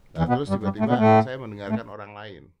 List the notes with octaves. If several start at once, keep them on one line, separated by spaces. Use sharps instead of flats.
E2 E3
B2 B3
G2 G3
G2 G3
A2 A3
B2 B3
A2 A3
A2 A3